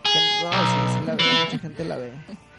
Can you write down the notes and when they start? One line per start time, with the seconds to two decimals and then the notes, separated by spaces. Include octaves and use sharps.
0.05 G#4
0.52 B1
1.19 E3